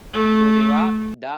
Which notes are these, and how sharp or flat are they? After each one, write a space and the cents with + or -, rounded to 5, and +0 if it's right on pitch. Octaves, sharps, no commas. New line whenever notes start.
A3 -20